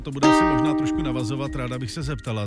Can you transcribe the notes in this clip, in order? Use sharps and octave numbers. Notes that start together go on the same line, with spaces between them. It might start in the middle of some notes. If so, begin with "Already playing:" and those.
D#4 G4